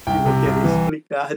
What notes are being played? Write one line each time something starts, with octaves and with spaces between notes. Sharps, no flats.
C2 G5
C3
C2
E3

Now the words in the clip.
que vou querer explicar